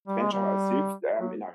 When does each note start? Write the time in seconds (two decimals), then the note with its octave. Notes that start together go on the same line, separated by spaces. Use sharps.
0.08 G3
0.19 G#3
0.32 G3
1.19 F#3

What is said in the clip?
Trennscharf, aber es hilft ähm, in der